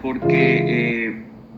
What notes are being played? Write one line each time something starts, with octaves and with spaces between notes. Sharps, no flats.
C#3 E3 G#3 F4